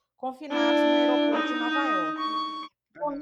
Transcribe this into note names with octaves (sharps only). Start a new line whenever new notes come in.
D4 E4
D#4 D#5
C#6